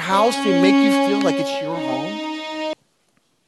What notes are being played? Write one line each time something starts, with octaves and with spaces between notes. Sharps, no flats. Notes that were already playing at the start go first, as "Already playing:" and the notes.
C#4
D#4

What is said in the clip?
house, they make you feel like it's your home.